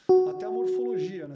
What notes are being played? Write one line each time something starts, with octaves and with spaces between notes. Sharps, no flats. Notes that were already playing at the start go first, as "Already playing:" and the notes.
F#4